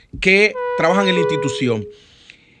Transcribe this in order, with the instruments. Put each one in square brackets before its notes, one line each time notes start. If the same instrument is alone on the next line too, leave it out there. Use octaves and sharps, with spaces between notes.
[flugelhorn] B4
[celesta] G#4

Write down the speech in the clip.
que trabajan en la institución.